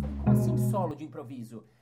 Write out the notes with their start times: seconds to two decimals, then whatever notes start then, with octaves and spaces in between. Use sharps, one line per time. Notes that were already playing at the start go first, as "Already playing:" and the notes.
Already playing: C#2
0.26 B2 G#3